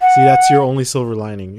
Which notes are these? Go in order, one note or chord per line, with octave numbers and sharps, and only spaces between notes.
F#5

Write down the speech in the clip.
See, that's your only silver lining.